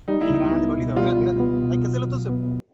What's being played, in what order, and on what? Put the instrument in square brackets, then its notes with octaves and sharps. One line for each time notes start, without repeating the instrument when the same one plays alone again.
[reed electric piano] G3 [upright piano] D#4
[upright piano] E4
[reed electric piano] C#2 [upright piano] D#4
[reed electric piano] B3
B2
[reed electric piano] G3 [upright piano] F4
[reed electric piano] C#2
B3
B2
F#3
D2
B3